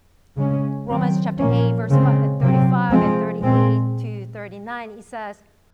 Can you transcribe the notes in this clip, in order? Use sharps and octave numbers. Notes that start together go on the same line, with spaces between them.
C#3 G#3 C#4
D#3 F#3 C4
A#2 F3 A#3 C#4
C#3 G#3 C4
C3 F#3 C4
F3 G#3 C4
A#2 G#3 C4